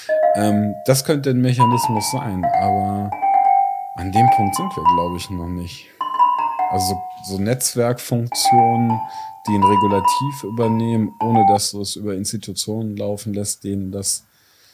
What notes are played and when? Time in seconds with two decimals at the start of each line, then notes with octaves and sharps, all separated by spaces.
0.09 D#5
0.23 F5
1.60 B5
1.72 A#5
1.84 A5
1.97 G#5
2.43 F5
2.54 F#5
3.12 G#5
3.22 G5
3.34 F#5
3.45 G5
4.16 G5
4.28 G#5
4.56 C6
4.85 B5
6.01 C6
6.14 C6
6.19 B5
6.39 A#5
6.59 F#5
8.32 G#5
8.45 G5
8.58 G#5
8.90 A5
9.47 A#5
9.62 B5
9.76 B5
9.90 A#5
10.04 B5
10.63 A#5
11.21 A5
11.35 G5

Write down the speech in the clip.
Ähm, das könnte ein Mechanismus sein, aber an dem Punkt sind wir, glaube ich, noch nicht. Also so, Netzwerkfunktionen, die ein Regulativ übernehmen, ohne dass du es über Institutionen laufen lässt, denen das